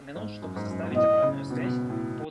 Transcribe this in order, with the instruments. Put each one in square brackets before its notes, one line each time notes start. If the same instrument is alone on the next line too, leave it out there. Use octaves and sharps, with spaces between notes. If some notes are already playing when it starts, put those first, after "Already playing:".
[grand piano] G#2
F#2
G#2
F#2
G#2
B2
[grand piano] A2 [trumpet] D#5
[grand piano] C#3
B2
B2
A2